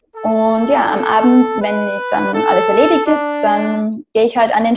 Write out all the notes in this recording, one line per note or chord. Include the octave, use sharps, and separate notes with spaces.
A4
A4
B4
A4
D4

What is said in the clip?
und ja, am Abend, wenn dann alles erledigt ist, dann gehe ich halt an den